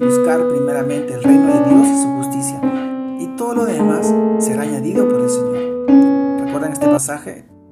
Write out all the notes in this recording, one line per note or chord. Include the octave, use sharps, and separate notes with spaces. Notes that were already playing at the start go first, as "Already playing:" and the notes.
Already playing: B3
C#4
D4
C#4
C4
A#3
G#3
A3
B3
C#4
D4